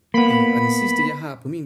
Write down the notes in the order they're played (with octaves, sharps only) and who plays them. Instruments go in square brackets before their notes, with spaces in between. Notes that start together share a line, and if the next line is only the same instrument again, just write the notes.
[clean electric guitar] A#3 B3 [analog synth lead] B5